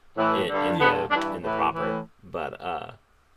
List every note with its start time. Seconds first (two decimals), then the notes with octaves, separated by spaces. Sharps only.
0.17 A2 E3
0.49 G2 D3
0.79 G2 D3 B3
1.10 G2 D4
1.16 E3
1.42 A2 E3
1.73 A2 E3